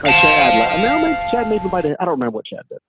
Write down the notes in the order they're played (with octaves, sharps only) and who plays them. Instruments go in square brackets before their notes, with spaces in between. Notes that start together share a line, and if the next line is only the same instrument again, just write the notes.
[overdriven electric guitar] F5 A5